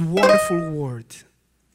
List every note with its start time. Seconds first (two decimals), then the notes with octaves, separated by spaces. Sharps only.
0.17 E5
0.23 C5
0.29 D#5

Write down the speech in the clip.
wonderful word